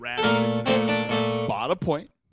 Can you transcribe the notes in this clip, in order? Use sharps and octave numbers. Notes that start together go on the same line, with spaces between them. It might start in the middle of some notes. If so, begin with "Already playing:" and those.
A4
A#2 A3 A#3 A#4
A#2 A3 C4 C5
D4 D5
A#2 A3